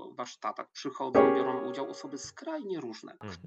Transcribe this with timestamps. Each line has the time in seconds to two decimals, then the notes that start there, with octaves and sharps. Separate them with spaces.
1.15 C#4 G4 G#4 A#4 C#5